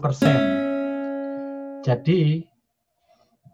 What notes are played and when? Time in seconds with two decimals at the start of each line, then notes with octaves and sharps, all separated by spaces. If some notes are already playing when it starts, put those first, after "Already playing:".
0.22 C#4 E5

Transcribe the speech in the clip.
persen. Jadi